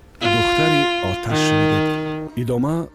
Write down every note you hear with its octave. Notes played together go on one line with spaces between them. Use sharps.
F4
D#3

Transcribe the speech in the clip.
духтари оташ шунидед идома